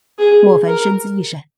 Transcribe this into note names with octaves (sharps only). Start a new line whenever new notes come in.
G#4
A#4